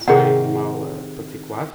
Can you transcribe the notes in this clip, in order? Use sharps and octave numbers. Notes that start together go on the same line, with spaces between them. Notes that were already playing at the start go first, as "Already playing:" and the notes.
C3 D#3 G#4 F#5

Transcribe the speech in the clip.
foi numa aula particular,